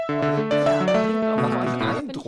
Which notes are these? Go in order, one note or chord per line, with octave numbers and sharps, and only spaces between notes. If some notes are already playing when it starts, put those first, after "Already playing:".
Already playing: E5
D3
D3
A3
D3 D5
D3 E5
F#3
D5
A3 E5
A3
A3
B2
B2
B2
A2